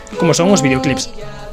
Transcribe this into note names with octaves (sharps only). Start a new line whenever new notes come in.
B4
C4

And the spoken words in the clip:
como son os videoclips.